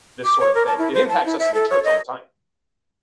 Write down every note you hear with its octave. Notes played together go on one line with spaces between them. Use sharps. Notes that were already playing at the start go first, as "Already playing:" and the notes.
D6
C#5
A#4
A5
E4
C5
A5
E4
E5
A4
C#5
D#5